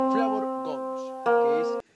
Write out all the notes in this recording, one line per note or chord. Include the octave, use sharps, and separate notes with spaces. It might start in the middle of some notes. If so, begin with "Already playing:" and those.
Already playing: C4
A#3